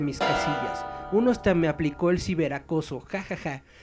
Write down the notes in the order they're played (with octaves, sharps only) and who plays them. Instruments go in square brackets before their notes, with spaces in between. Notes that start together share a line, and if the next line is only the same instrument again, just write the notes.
[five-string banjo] G3 B3 E4 A#4 F5